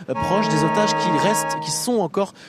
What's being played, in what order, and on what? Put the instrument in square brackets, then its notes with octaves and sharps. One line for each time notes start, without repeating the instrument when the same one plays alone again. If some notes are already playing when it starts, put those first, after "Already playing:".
[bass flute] D#3 [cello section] A3 [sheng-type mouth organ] C#4 C#5 G#5 [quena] A#5